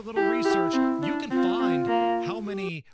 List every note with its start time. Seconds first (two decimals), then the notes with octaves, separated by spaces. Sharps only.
0.16 E4 G4
0.45 G4
0.73 C4
1.02 D4
1.31 C4 F4
1.59 C4
1.88 A#3
2.45 G4